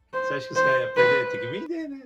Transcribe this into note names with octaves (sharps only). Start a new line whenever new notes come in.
C5
C5
B4